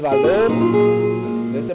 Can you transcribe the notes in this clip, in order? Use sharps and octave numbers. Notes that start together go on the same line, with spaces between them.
G#4
F#4
F4
A#2 F#3 D#4
F4
G#4
A#2 G#3